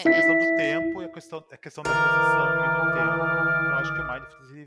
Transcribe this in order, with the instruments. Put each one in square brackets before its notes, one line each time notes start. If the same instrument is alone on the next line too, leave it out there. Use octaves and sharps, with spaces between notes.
[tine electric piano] E4 E5 B6
[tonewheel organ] G#1 D3 [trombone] E3 [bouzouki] A#4 [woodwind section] D#5 D6 F6